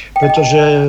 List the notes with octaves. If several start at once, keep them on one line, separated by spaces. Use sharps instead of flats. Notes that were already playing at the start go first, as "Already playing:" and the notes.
G5
D#5
G5
A5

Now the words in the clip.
pretože